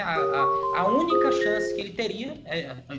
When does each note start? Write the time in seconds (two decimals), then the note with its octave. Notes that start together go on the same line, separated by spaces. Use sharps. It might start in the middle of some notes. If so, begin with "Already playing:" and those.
0.16 G4 A#4 C#5 D#6
0.39 C#6
0.63 C6
0.86 C6
1.10 F4 G#4 C5 D#6
1.41 A#6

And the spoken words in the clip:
A, a, a, única chance que ele teria, é,